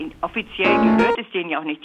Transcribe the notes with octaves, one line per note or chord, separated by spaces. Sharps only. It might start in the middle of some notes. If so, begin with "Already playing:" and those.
A#2 G#3 C#4
A3
A#4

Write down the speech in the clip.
offiziell gehört es denen ja auch nicht.